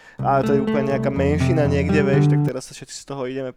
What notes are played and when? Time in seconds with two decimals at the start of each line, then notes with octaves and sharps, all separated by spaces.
0.19 C2
0.43 A3
0.67 A3
0.92 C2
1.16 F2
1.40 C3
1.65 F2
1.89 G3
2.13 D3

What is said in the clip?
a to je úplne nejaká menšina niekde, vieš, tak teraz sa všetci z toho ideme